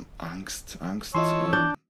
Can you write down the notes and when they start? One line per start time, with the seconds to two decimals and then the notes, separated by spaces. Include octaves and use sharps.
1.15 E3 E4 F4 C#5 D#5 A5 C6 E6
1.53 D4 G6